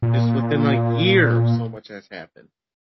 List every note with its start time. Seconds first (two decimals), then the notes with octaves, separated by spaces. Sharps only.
0.02 A#2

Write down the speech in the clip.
Just within a year, so much has happened.